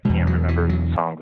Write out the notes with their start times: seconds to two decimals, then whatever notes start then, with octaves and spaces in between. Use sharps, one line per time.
0.05 E2 B2 G#3
0.27 F#3
0.48 E3
0.69 F#3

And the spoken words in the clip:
can't remember the songs